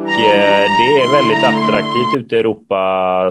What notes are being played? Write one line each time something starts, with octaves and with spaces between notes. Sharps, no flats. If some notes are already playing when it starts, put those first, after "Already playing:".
Already playing: E3 G3 D4
A#5
A#5
D3 A3 E4 C6
A#5
C6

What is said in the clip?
eh, det är väldigt attraktivt ute i Europa.